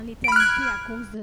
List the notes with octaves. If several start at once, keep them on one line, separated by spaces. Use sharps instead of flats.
B5 F6 F#6 G#6 D7